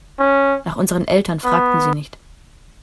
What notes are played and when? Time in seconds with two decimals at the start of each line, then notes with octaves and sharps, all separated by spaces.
0.19 C#4
1.44 B3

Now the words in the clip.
Nach unseren Eltern fragten sie nicht.